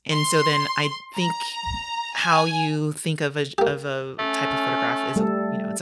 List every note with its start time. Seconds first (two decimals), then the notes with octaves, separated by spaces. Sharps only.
0.13 C6
1.17 A#5
2.18 G#5
3.58 A#3 G4
4.19 A3 C#4
5.16 G3 A3 A4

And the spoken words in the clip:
And so then I think how you think of a of a type of photograph is a, you know, it's